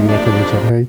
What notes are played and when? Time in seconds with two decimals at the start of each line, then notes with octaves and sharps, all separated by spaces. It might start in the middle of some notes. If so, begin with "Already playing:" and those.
Already playing: F2 C3 F3
0.09 D4